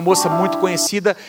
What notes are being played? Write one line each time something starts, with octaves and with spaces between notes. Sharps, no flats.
D4
F#4
G4
F5
E4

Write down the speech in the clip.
moça muito conhecida,